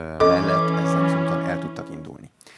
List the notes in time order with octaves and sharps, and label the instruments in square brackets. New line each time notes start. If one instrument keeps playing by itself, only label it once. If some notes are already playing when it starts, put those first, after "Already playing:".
[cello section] E3 [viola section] C#4 [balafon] A4 D#5 [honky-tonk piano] D6